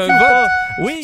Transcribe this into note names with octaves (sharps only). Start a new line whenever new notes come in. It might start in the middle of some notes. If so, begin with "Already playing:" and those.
F#5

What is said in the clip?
un ou vote. pas. Oui.